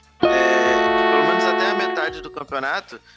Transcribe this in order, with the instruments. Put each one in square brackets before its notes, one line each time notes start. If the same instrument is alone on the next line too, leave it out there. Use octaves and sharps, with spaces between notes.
[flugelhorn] A3 [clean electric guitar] F4 D#5 [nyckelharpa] F#4